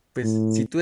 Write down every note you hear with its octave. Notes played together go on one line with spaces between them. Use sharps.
A2